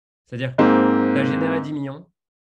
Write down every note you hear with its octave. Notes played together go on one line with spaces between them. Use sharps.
G#2 A#3 C4